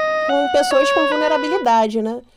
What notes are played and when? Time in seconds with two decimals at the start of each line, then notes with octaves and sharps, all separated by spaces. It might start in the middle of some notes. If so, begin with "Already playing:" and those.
Already playing: D#5
0.30 F#5
0.71 C#5
1.12 B4